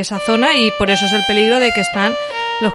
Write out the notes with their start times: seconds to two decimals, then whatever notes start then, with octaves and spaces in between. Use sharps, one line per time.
0.16 D5
0.87 G5
1.60 F5
1.96 D5
2.32 A#4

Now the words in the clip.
esa zona y por eso es el peligro de que están los